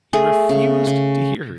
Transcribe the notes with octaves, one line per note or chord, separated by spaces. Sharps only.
A3 G#4
C#3
C#3